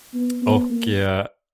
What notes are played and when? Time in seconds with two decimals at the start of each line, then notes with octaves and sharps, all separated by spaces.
0.14 B3
0.42 B3
0.70 A#3